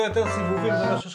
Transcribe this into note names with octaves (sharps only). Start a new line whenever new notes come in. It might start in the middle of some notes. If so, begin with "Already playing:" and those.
F#2
G2 C5 D5 E5
A#2 E3
E5 F#6
B2 F3 G#3 A#4 F5